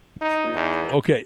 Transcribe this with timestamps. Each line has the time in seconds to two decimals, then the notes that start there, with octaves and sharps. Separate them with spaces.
0.21 D#4
0.54 E2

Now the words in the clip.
Okay.